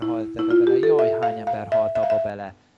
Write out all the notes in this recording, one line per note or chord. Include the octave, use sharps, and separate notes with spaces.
E4
E4
F4
G4
A4
E5
F5
F5
E5
E5
F5
E5